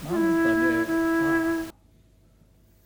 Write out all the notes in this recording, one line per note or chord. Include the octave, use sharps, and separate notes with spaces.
F4
E4
E4